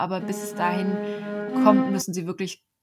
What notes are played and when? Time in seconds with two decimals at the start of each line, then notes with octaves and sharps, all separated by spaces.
0.21 G#3
0.54 G#3
0.85 G#3
1.19 G#3
1.51 C4